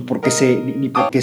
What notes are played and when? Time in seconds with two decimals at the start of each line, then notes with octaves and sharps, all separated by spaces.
0.23 A#4 D#5
0.95 C#5 F5 G5 A5 D6 D#6